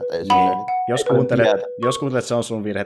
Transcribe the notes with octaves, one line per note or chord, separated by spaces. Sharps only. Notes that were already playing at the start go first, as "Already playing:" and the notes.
Already playing: B4
F#5 B5
F#5
B4
B4
A#4 C#6